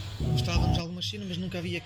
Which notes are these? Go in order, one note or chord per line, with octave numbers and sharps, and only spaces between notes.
D2 B2
B1 F#2 C#3